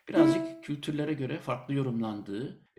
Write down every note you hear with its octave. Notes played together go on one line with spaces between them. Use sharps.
E4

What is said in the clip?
birazcık kültürlere göre farklı yorumlandığı,